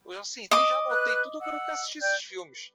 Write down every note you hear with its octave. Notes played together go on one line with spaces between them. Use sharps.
D#5 D6
B4 F#6
F#5 E6
D5 G5 G6